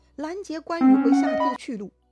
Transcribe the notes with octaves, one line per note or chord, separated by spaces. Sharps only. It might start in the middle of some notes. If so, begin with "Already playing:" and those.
C4
C#4
F#5
D#5
B5